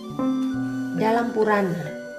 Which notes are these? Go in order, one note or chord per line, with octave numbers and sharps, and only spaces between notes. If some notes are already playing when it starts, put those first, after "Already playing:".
C4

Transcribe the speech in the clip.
Dalam Purana,